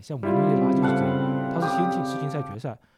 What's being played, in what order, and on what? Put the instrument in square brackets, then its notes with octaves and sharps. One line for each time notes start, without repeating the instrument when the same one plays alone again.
[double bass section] C#3 C4 [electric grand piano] G3 E4 F4
[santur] A4 F5 F#5
G4 D#6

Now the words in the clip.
像委内瑞拉就是这样，他是先进世青赛决赛，